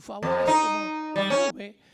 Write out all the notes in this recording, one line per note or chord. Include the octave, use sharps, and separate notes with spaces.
F2
D#4
G3
C#4